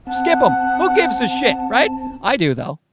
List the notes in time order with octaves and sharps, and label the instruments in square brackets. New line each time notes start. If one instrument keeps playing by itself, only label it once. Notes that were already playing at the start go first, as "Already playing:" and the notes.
[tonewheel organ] C4 A5 [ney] F#5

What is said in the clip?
Skip them. Who gives a shit, right? I do, though.